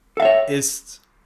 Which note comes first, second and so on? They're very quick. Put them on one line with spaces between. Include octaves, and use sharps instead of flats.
A4 F5 E5 C#5